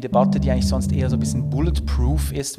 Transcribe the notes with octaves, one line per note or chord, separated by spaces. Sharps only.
D3 G3
D2
F2
D3
F2 A3
D3
C#2
C#2
C#3